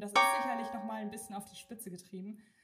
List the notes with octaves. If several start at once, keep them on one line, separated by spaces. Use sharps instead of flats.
C#5 G5 A#5 D6